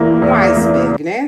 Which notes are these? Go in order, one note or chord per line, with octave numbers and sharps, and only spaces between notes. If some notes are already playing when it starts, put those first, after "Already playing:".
Already playing: E2 E3 A#3 E4
E2
E3 A#3 E4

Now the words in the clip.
um iceberg, né?